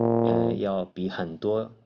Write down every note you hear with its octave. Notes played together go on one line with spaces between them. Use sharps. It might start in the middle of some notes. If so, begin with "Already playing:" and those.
Already playing: A#2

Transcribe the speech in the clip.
呃，要比很多。